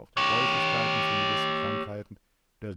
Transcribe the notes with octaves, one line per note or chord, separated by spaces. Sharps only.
G4 C#5